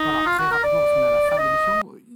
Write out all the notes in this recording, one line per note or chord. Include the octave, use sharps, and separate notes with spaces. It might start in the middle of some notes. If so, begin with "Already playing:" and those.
Already playing: D#4
F4
F#4
A#4
D5
D5
D#5